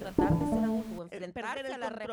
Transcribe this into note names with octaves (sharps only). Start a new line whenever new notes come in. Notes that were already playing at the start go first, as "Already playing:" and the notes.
D4
E3
D4
A3